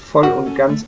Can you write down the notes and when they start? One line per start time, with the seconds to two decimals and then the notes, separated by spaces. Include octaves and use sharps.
0.23 F#4 A#4
0.46 C#4 A4 G#5
0.69 A3 E5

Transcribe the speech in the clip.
voll und ganz